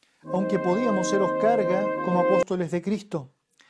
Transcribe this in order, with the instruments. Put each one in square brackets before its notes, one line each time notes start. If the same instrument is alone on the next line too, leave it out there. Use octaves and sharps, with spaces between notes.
[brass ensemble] D#2 D#3 C4 D#4 C5
D#2 D#3 C4 F4 C5